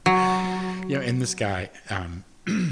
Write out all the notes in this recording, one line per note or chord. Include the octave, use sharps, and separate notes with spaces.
F#3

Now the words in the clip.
You know, and this guy, um,